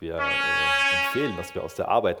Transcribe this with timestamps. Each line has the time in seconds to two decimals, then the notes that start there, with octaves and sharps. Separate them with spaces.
0.20 C#4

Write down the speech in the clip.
wir äh, empfehlen, dass wir aus der Arbeit